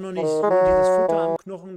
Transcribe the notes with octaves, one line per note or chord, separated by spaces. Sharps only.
E3
D#3
G#3
F#3
E3